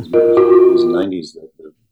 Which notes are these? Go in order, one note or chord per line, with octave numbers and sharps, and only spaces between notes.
F4 A#4 D#5
F4 F#4